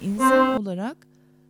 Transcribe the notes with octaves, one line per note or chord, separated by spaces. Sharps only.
C4 C5